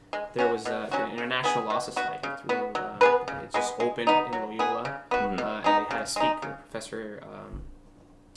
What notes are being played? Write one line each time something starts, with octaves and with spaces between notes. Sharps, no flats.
G#3
C#4 F#4
B2
F#3 C#4 F#4
C#3
B3 G#4
B2
B3 F#4
C#3
B3 F#4
F#3
B3 G#4 B4
C#3
G#3 B3
G#3
B3 D#4
F#3
B3 G#4
C#3
B3 F#4
B2
G#3 B3 D#4
C#3
G#3 D#4
C#3